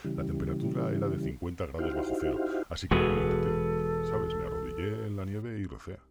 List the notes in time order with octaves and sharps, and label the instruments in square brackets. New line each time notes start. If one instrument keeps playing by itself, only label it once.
[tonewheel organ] C#3 E3 G3
D#4 E4 F#4 G4 C5 F5
[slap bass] E1 E3 G#3 [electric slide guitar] F#4 G#4 B4 [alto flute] A4